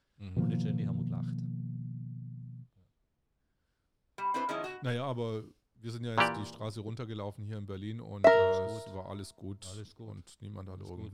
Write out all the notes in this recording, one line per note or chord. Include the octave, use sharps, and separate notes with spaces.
B2 D#3 F3 A#3
G3
C4 D4 E4 B4 C5
D#3 F3 G#3 C#4 E4
F#4
A#2 E3 A#3 G4 D5
A#4 E5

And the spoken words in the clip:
mhm. und letztendlich haben wir gelacht. Ja. Naja, aber wir sind ja jetzt die Straße runtergelaufen hier in Berlin und äh, es war alles gut, alles gut und niemand hat alles irgendwas gut.